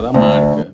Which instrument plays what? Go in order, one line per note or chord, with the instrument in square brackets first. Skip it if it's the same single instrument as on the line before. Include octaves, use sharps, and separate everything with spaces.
[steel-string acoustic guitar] D2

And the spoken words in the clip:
Da marca.